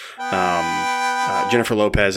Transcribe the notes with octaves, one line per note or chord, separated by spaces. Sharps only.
B3 B4 G5